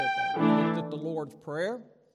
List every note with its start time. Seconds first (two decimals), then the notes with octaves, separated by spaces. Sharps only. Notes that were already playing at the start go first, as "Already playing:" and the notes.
Already playing: G5
0.37 E3 A3 D4